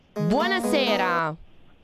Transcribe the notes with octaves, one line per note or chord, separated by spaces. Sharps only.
G#3
A#3
G#3 B3
B3 D#4